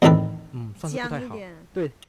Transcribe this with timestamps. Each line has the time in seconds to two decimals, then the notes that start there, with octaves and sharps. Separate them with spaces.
0.02 E2 A2 D#3 C4 A4 B4